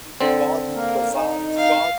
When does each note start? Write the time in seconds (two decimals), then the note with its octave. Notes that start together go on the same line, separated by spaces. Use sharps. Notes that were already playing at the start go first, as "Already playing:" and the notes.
0.21 D3 C4
0.75 A#3 A#4
1.13 D#4
1.57 F5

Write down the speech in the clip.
you. God will provide. God